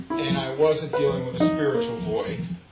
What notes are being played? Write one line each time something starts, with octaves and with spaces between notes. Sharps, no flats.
E4
B4
D#4
A#3